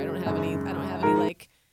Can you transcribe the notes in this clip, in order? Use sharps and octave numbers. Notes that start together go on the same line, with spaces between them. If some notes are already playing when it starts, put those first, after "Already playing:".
Already playing: F#2 C#3 G#3 C#4 F#4
G#1 F#2 C#3 G#3
G#2 D#3 G#3 A#4 A#5